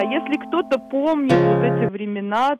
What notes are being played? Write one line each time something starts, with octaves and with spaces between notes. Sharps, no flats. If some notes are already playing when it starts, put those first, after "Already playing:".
Already playing: A3 C4
C#3 F3 G#3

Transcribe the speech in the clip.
если кто-то помнит вот эти времена,